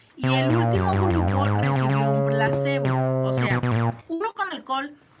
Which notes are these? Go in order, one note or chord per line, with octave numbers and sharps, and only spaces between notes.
C3
A#2
F#2
G2
F2
G2
G#2
C#3
C3
C#3
C3
B2
B2
B2
A2
A#2